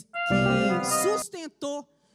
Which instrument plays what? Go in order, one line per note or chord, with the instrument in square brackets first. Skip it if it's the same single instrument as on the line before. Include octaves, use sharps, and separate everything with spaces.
[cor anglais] F5
[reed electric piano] C2 G3 D5
C4 G4
[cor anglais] B3
D#5